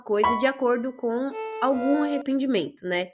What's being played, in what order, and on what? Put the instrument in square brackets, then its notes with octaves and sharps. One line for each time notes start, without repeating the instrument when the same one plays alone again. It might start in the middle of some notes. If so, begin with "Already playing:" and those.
[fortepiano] B5 C#6
[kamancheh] A4
B4 F5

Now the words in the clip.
coisa de acordo com algum arrependimento, né?